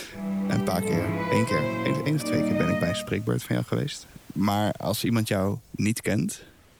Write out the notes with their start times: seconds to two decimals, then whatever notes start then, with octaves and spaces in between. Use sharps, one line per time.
0.12 G2 E3 G3
0.46 G4
0.81 G#2 F3 G#3 C#4 E4 A4
1.15 B4
1.49 A#2 F#3 A#3 C#4 E4 C5
2.18 A#2 G3 A#3 D#4 D5
2.53 D#5